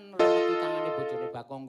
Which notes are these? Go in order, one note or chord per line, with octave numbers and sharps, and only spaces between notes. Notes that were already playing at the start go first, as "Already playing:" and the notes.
F4 A4 D#5